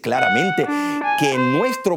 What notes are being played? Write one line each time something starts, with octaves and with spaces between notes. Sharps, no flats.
F#5
D4
G#5
C5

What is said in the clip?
claramente que en nuestro